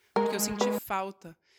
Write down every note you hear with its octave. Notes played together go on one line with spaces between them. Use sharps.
G#3 A#4
B4